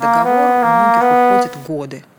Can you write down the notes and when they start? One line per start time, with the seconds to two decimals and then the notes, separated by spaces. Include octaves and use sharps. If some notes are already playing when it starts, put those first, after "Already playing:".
Already playing: A#3
0.24 B3
0.62 A#3
1.01 B3